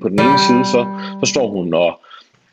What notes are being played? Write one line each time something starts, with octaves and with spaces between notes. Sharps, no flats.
G3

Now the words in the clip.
På den ene side, så, så står hun og